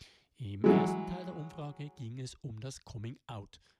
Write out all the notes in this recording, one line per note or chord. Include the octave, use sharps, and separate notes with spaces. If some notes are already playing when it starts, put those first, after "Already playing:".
E3 F#3 G#3